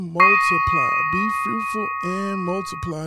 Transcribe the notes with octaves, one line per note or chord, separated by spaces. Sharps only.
C#6 D#6 A#6 C7 D#7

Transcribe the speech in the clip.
multiply. Be fruitful and multiply.